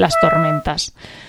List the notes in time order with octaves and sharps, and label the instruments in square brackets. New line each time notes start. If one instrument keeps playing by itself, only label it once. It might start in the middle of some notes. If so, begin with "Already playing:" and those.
[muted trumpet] E5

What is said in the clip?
las tormentas.